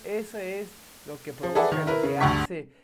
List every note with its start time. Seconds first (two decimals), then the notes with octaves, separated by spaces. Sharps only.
1.43 F3
1.55 G#4 A4 B4 D5 E5 F#5
1.72 D#3
1.87 E4 A#4 B4
2.03 C#3
2.20 D2 G2 D3 C#6 B6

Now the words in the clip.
eso es lo que provoca y lo que hace